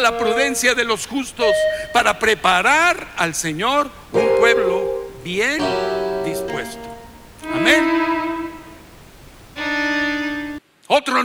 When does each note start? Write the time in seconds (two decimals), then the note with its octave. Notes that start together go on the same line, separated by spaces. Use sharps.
0.05 A#3
1.41 D#5
4.14 G4 A#4 C5 G5 G#5
5.60 F#2 F#3 C#4 E4 G4
6.48 A#3
7.45 D#4 E4
9.56 D4 D#4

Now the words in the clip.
la prudencia de los justos para preparar al Señor un pueblo bien dispuesto. Amén. Otro